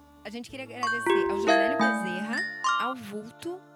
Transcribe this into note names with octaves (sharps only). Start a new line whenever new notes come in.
C#6 G6
F4 G4
E4 A#4 E5 F5 G#6
A3 G#5 G6
A6 A#6
C6 D6 F6